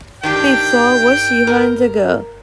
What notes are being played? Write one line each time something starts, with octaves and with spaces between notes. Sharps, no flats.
D#3 D4 G4 G5
A#4